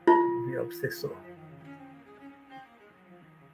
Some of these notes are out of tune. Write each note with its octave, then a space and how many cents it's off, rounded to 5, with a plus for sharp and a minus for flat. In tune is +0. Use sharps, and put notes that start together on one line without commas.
F4 -15